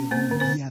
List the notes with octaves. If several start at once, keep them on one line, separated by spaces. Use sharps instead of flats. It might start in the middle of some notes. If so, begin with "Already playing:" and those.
Already playing: C#4
A#3 C4 C5
D3
C4 C5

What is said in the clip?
en un día